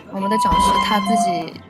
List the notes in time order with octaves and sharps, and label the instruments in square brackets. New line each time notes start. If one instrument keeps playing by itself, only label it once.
[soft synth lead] B5
[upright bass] G3 [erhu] C6
[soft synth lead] F5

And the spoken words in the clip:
我们的讲师他自己